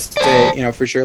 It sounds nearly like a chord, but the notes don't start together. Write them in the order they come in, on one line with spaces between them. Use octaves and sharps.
D5 C5 A5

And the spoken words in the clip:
say, you know, for sure,